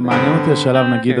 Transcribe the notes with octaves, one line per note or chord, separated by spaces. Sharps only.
G2 D3 B3 C4
C4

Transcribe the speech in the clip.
מעניין אותי השלב, נגיד כן.